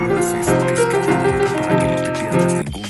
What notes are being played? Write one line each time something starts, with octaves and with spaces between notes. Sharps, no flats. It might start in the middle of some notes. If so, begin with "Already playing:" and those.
Already playing: C2 A#2 F3
G4
F4
C2 C3 F3 D#4
C5
A#4
G4
C2 C3 F3 F4
G4
G4
D#4
F2 C3 F3 D#4
F2 C3 F3